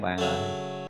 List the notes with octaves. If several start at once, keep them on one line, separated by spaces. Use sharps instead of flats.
C#3 F#3 A3